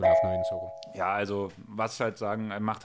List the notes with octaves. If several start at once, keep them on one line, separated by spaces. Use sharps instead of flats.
C#5 E5 F5 G#5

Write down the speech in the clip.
und auf 9 so rum. Ja, also, was ich halt sagen, er macht